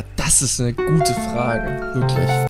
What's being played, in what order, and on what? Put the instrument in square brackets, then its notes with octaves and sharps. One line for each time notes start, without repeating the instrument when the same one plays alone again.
[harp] F#4
F5
A3
D7
G6
F#4
F6
C3
A4
F#5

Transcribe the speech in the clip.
das ist eine gute Frage. Wirklich.